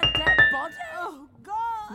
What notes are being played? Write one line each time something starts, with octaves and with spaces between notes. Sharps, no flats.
F7
F7
A#6
A6